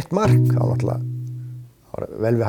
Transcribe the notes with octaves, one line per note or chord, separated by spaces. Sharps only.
B2 D#4